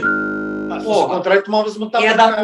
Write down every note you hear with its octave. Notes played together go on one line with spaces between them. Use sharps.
G#1 F6 F#6